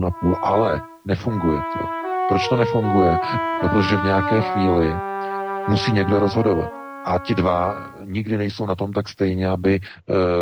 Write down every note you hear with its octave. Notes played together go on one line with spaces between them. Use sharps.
E4
E4
F#4
A#4
F#4
E4
D4
F#3
G3
G3
A#3
C#4
C#4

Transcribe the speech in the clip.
na půl, ale nefunguje to. Proč to nefunguje? No, protože v nějaké chvíli musí někdo rozhodovat. A ti dva nikdy nejsou na tom tak stejně, aby uh,